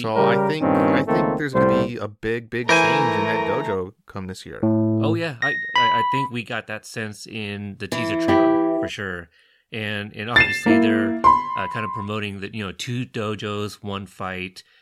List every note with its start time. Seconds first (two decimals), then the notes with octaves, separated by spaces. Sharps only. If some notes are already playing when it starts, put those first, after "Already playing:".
0.16 C#3 G3 G4 A#4
0.61 G2 A#2 D#3 C4 C#4
1.08 C#2 D#3 A3 A#3 C4
1.54 C2 A2 G3 C5
2.69 E3 A3 E4 A#4 C5 G#5 A#5
4.63 A2
5.42 A#6
5.76 B5
7.92 E3
8.28 E4 G4
10.36 A6 C7 E7
10.66 A#3 E4
11.24 B5 C6